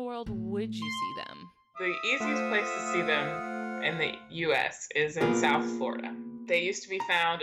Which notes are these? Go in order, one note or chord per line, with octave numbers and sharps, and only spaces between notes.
A2
C6
E5 D#6
A3 F4 C5 F#5
A#3 B3 F4 G#4 A#4 D5
A#5